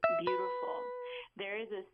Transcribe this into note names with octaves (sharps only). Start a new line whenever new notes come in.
E5
B4